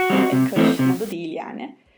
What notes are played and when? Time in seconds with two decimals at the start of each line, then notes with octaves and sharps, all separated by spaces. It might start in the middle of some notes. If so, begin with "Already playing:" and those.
Already playing: F#4
0.10 G3 C4
0.32 C3
0.56 E3 A3 C4
0.79 C3